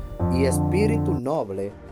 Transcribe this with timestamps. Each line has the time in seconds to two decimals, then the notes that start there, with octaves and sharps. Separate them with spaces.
0.20 F2
0.50 D3
0.81 D3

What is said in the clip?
y espíritu noble